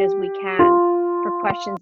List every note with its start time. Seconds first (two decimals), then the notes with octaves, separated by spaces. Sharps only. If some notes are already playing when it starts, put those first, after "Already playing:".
Already playing: G4
0.59 F4